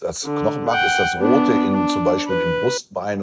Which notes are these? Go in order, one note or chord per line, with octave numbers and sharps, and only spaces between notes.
D3
F#5 G5
B3 D4
D4
B4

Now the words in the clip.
das Knochenmark ist das Rote in zum Beispiel im Brustbein